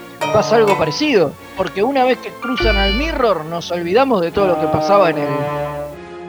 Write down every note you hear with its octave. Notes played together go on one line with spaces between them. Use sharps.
D3 A#4 D#5
A4 B4
D6 F6
G#1 F4 D5 F#6
D#3
D3